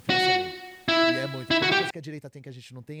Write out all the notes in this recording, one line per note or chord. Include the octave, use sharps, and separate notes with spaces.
F#4
E4
E4
F#4
G4